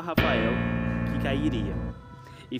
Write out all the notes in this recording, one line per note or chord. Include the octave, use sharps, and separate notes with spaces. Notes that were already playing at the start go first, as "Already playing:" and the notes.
A#1 D#2 A2